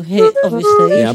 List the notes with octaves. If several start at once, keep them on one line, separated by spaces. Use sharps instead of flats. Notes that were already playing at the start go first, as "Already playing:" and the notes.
A4
C#5
A#3
G#4
D5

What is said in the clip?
hit, obviously. Yeah,